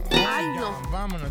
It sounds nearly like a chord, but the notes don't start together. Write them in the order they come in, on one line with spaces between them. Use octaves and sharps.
A5 A#5 B4